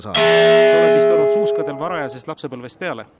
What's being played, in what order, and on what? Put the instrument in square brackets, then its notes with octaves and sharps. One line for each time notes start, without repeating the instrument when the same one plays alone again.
[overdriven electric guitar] G#4 E5